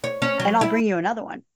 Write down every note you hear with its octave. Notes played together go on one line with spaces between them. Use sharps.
C#5
C#4
F#3
E4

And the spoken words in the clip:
and I'll bring you another one.